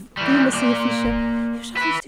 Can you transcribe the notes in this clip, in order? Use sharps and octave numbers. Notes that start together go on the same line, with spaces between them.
E3 G3
A#3 D5
E4 B4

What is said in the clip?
Caiu-me assim a ficha, eu já vi isto